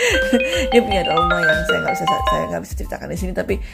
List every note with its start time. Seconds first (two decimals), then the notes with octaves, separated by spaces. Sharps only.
0.14 C5 G6
0.33 C5
0.40 D#7
0.52 C5 G7
0.72 G5 G7
0.91 G5 G7
1.05 F7
1.11 G5
1.17 D#6
1.30 D#5 F6
1.43 G6
1.49 D#5
1.69 A#4 F6
1.88 G5
2.07 G5 C6
2.27 D#5 C6